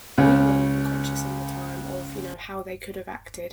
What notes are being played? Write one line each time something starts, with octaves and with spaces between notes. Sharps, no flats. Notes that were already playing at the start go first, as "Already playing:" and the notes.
C#2 C#3 C#4